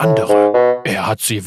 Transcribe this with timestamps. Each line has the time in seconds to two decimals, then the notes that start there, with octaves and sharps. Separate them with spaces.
0.03 A2
0.29 G#2
0.54 B2